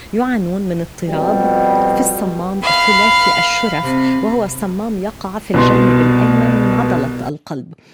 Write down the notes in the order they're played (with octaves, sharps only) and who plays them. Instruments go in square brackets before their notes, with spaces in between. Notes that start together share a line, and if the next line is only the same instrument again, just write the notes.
[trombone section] F2 B2 G3
[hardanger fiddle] F5 [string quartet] B5
[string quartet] C3
[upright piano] C2 B2 C6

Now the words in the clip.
يعانون من اضطراب في الصمام ثلاثي الشرف وهو صمام يقع في الجانب الأيمن من عضلة القلب.